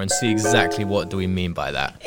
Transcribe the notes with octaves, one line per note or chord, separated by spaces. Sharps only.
C#5 F#5
E4
G#4 C#5 F5 A5